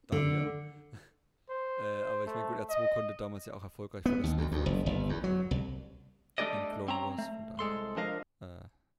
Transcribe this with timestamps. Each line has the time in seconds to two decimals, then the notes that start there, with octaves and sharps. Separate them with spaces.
0.12 D3
1.50 C5
2.26 A3
2.69 D#5
4.06 B3
4.24 D#2
4.38 D2
4.52 D2
4.66 F#1
4.86 G1
5.09 E2
5.24 F#3
5.51 C2
6.38 G3 A3 D4 G#4 D5 D#5
6.88 C4 C#4 A#5
7.18 A3
7.59 C2 G#3 A4 C6
7.97 F3 D4 A#4 D#5 F5